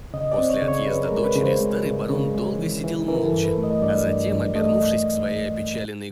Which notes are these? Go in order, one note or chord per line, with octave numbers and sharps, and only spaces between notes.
C#3 D#5
D5
C4
C#5
C#3
C#5
C#3 B4
A#4
G#3
B4
C#3
C5
G#3
C#3
C#3
G#3
E3
E3
E3 A#4
A4
G2
B4
A3
D#5
G2 D5
G2
G2
A3 D#5